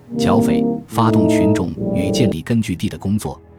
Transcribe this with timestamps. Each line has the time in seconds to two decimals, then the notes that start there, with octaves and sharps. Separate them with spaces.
0.10 C2 C3 D#3 G3 A#3
0.93 A2 A3 D#4
1.76 A#1 A2 G3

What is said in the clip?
剿匪、发动群众与建立根据地的工作。